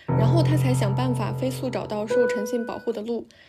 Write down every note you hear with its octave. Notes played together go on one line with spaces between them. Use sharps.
F1
B4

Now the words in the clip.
然后他才想办法飞速找到受诚信保护的路。